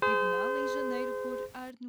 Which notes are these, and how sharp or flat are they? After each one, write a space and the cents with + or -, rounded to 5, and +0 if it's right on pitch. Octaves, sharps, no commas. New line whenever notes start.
G#4 +0 C5 -30